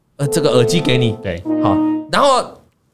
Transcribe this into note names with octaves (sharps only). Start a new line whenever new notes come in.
A3 B3 C4 A4
A#2 D#4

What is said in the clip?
呃这个耳机给你，对，好。然后